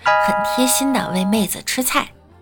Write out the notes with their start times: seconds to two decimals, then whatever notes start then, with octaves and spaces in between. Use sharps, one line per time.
0.06 D#5 G#5 B5 F6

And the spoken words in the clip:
很贴心的为妹子吃菜。